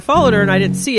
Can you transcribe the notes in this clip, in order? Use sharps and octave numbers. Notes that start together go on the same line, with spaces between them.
F#1 F#2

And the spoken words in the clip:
followed her, and I didn't see